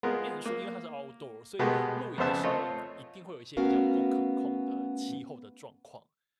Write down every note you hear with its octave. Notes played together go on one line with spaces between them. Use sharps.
G#3 B3 F4 A#4
A#3
B2 G#3 A3 B3 G4
F2 C#3 B3 C5 E5 A5
A3 C4 F4 C5 C#5 D#5
A3 B3 C#4 F#4 A#4 F5